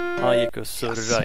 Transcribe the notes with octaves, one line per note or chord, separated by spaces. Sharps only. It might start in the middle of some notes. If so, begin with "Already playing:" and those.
Already playing: F4
G3